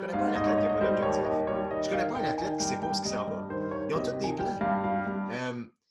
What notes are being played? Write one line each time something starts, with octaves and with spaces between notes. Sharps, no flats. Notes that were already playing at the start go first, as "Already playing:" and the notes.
Already playing: G3
G#2 F5
G#2 D#5
C#5
G#2 D#5
D#5
G3 C5
D#2 C#5
D#2 D#5
G3 C#5
D#3 D#5
D#3 F5
D#3 G5
D#3 G#5
G2 G5
G2 G5
G2 D#5
G2
D#3 C5
D#3 C#5
C3 D#5
D#3
G#5
G3 G5
G2 F5
G3 F5
G2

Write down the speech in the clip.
connais pas un athlète qui n'a pas d'objectif. Je ne connais pas un athlète qui ne sait pas où ce qui s'en va. Ils ont tous des plans. Euh,